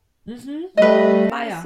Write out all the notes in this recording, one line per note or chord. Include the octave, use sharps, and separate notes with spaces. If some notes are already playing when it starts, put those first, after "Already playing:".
G3 A3 B4 D#5